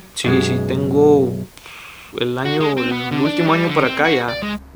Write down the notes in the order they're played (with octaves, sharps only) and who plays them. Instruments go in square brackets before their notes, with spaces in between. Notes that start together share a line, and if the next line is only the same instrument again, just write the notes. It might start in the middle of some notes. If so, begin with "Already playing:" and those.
[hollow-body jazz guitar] B1 F#2 G#3
[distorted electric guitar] F#4
G#3
C4
B3
D3
D4
G3
D3
C4
F#4
D5
G#3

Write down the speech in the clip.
Sí, sí, tengo el año, el último año para acá ya.